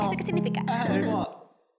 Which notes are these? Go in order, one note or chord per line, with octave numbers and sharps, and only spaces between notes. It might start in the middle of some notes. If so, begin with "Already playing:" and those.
Already playing: C2 C3 F3 G#3 B3
C#3 F3 G#3
A2 F#3 B3 D4